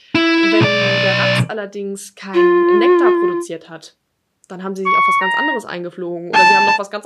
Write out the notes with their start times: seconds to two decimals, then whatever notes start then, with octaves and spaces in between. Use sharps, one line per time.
0.15 E4
0.61 B1 D5
2.34 F4
4.86 C#6
5.21 A#5
6.34 A5